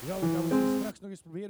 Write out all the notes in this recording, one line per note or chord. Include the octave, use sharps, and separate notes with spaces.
E3
G#3 C4